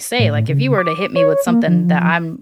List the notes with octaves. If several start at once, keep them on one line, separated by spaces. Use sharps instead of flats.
A2
C#3
D6
C#5
A#3
F3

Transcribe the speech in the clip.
say, like, if you were to hit me with something that I'm